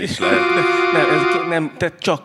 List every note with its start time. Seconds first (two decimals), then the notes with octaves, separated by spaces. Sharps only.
0.22 F4 F#4 D6 D#6